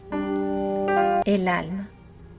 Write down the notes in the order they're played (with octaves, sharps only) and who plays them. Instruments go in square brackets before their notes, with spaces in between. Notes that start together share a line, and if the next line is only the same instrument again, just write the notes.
[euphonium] G3 [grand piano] D4
[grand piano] G4
F4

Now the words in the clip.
El alma.